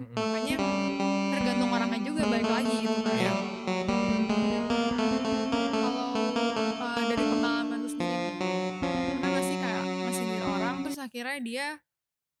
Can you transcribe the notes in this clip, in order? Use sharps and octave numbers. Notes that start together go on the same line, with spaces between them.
A3
C4
G3 C#4
G3
B3
A3
G#3 A#3
A3
A3
A3
A3
F#3
G3
F#3
G3 A#3
A3
G#3 A3
B3
A#3
A#3 B3
B3
A3
C4
A3
C4
A#3 C#4
A3
A3
A#3
A3
A#3
A3 D4
F3
F#3
F3 C#4
C4
C#4
F#3
C#4